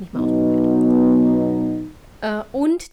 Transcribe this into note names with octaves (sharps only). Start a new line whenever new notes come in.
B2 F#3 B3 D#4